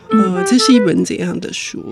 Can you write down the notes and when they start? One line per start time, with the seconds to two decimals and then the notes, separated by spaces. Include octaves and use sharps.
0.09 A4
0.34 G4
0.58 A4
0.72 B4